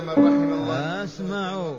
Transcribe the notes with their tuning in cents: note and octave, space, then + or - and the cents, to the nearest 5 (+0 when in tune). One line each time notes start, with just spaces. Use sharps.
D4 -45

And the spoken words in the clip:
من رحم الله. أسمعوا.